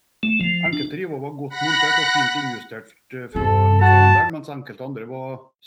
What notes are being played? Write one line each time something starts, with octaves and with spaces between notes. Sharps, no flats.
A3
F3
D4
F#5 B5 F#6 A#6
E2 G2 A4
F#4 A5